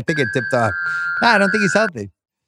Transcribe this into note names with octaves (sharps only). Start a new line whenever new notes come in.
G#6
G6
G6
F6
F6
F#6
G6
F#6
G#6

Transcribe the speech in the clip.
think it dipped off. I don't think he's healthy.